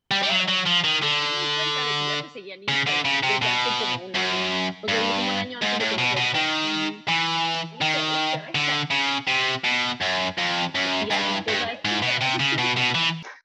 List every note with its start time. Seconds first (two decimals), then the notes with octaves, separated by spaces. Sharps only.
0.11 G3
0.23 G3
0.29 F#3
0.48 F#3
0.66 F3
0.84 D#3
1.02 D3
2.68 C#3
2.87 D3
3.05 C#3
3.23 C3
3.42 B2
4.15 F#2
4.88 G2
5.62 G#2
5.80 A2
5.98 B2
6.17 B2
6.35 D#3
7.09 E3
7.82 D#3
8.55 D3
8.91 C#3
9.28 C3
9.65 B2
10.02 F#2
10.38 F2
10.75 F#2
11.11 G2
11.48 G2
11.85 G#2
12.02 B2
12.21 C3
12.40 C#3
12.58 B2
12.77 B2
12.95 E3